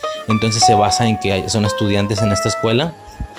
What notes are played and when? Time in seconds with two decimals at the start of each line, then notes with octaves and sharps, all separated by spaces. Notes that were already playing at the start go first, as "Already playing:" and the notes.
0.03 D#5
0.30 D6
0.62 F#4
1.65 C5
2.18 E5